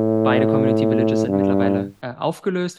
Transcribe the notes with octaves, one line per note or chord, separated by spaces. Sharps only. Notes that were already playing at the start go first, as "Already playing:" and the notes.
Already playing: A2
G2